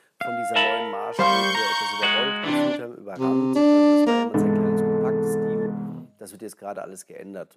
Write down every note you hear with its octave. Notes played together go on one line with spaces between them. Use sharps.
F5
A#4 E5 A5 B5
G3 C5 F5 C6 C#6 G6
A#5
G#3 F#4
C3 E3 D4
C3
D4
A#3
G#2 C3 E3 B3 A4